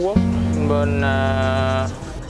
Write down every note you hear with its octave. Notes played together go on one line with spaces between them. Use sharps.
F#2 F#3 A#3